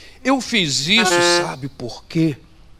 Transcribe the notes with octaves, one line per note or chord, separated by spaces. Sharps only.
F#3
F#4
F3